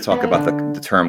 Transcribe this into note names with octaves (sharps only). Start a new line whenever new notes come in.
B3
A#3
D3